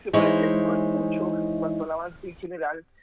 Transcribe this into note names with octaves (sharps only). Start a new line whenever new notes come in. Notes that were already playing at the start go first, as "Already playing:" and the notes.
E3 G#3 D#4 E4 C5 C#5